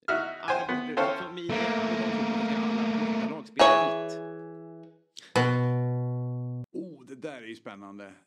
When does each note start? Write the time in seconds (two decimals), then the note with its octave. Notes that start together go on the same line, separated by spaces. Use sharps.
0.08 D#4 E4 F#4 E5 F6
0.48 C5 G5 G#5
0.69 B3
0.97 C#4 A4 C5 F5 G5
1.50 A3 A#3
3.59 E3 G#4 C#5
5.36 B2